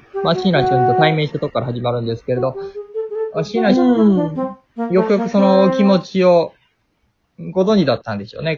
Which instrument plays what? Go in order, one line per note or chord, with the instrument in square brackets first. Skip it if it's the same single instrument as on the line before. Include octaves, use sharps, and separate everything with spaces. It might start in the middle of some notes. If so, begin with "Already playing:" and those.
[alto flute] G4
F#4
F#4
F#4
G4
G#4
A4
G#4
A4
G#4
F#4
F4
E4
D4
C4
A#3
A3
A#3
C4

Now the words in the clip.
まあ、シーナちゃんと対面したとこから始まるんですけれど、まあシーナちゃん、うん。よくよくその気持ちをご存知だったんでしょうね。